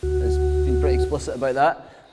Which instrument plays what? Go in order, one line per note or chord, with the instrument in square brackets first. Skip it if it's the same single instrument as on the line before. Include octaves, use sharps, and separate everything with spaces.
[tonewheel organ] D2 F#4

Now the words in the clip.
has been pretty explicit about that.